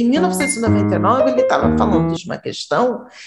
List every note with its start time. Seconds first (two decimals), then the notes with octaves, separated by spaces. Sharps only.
0.16 F#3
0.40 C7
0.66 G#2
1.19 D#5
1.37 C5
1.62 D#2
1.93 E3